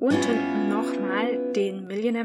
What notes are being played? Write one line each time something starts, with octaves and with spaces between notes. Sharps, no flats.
G3 B3 C#4 E4 F4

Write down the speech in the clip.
unten nochmal den Millionaire